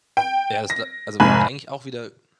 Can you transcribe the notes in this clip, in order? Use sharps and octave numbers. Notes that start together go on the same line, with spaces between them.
G5
A#6
F1 G#2 G#5 B5 F#6